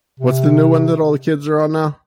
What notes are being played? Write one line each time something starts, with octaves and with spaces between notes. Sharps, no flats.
C3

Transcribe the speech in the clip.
What's the new one that all the kids are on now?